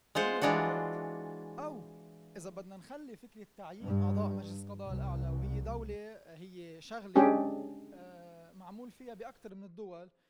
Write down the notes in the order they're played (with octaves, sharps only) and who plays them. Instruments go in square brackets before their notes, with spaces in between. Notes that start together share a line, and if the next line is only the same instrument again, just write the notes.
[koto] G#3 F4 C5 F#5
E3 G#3 D4 F4 F#4
[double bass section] G2
C2
[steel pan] G#3 C#4 D4 G4 G#4